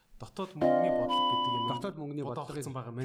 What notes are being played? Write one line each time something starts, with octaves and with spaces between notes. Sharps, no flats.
C4 D4 F4 D#5
B5